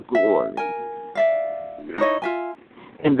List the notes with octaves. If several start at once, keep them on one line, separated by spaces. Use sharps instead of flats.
E5
A#4 G#5
D5 E5 F5
D#4 E4 C#5 D#5
F4 E5 G#5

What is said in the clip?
glory. Amen. And